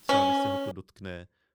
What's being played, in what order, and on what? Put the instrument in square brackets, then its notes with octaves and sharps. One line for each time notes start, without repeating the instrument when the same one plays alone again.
[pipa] C#4